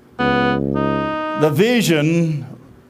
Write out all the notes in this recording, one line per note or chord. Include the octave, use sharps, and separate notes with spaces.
C#2 B3
D#4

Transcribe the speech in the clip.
The vision